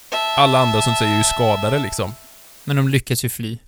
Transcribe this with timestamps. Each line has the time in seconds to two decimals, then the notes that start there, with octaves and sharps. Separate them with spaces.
0.12 E5 A5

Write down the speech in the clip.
alla andra som du säger är ju skadade liksom. Men de lyckas ju fly.